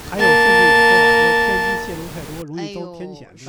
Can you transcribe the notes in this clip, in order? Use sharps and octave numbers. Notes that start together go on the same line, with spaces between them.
A#3 A5